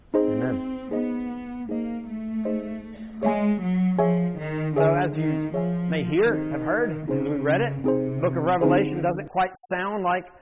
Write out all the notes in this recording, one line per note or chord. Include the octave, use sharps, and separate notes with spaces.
C4 D#4 G#4 C5 D#5
B3 D#4 G#4 C5 D#5
A#3 D#4 G#4 C5 D#5
A3
D#4 G#4 C5 D#5
G#3 G#4 C#5 E5 G#5
F#3
F3 G#4 C#5 E5 G#5
D#3
D3 G#4 C#5 E5 G#5
D#3
F3 G#4 C#5 E5 G#5
D#3 C4 D#4 G#4 C5
C#3 C4 D#4 G#4 C5
C3 C4 D#4 G#4 C5
D3 C4 D#4 G#4 C5